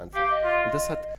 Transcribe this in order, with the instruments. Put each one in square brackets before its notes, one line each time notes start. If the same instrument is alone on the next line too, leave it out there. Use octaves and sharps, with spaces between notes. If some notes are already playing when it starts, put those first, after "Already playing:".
[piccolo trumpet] G4 [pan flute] F5
[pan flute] D#5
[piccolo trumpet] F4